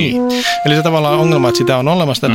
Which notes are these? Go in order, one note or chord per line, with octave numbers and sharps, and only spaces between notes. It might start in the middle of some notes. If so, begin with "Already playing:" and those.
B3
F5
F4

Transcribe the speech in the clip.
niin. Eli se tavallaan ongelma, että sitä on olemassa mm.